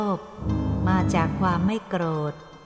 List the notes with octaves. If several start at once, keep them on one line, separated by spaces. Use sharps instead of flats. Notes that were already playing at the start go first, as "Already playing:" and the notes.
G#1 D2 G2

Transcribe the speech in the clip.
ภมาจากความไม่โกรธ